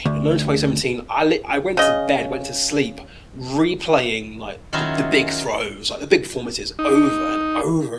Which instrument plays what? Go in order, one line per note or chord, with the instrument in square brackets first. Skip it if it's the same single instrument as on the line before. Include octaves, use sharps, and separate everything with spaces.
[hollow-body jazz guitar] D2
[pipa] C#3 D#5
[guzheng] D#3 F#3 C#4 E4 F4 G#4
[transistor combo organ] D#4